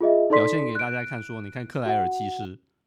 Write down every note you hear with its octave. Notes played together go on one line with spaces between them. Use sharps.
F4 G#4 D#5 E5
D#4 A4 D5 C6 B6
F#6 D7
F#4 F#5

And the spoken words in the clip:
表现给大家看，说你看克莱尔其实